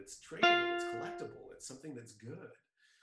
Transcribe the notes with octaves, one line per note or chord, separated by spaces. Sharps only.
F4 F5